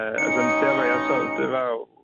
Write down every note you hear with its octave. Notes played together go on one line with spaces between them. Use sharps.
A1 C#4 D#4 C#7